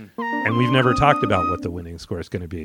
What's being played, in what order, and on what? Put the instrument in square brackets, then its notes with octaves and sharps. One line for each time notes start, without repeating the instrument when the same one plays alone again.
[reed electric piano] A#3 [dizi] C6
[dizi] A#5
[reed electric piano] D4
C4
[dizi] D6
C6
[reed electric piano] D4
[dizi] G6
[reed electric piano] C4 [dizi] D#6
[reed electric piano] D4 [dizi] D#6
[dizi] D#6